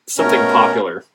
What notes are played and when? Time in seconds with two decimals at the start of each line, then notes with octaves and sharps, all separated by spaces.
0.18 B2 A3 C#4 A#4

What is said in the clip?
something popular